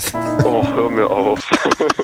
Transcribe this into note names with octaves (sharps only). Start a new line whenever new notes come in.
A#2 E4
D#4
D4
D4
C#4
C4
C#4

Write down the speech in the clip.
Oh, hör mir auf.